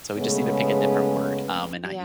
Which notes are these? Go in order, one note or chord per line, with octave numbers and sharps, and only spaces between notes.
C#3 G#3 A3 B3 C#4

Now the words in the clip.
So we just need to pick a different word um and not Yeah.